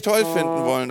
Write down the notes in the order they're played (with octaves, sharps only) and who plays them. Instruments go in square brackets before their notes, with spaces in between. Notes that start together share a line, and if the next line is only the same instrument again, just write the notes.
[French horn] E3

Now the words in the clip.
toll finden wollen